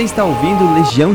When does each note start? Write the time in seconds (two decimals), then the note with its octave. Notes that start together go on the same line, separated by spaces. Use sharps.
0.14 G#4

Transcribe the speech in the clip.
está ouvindo Legião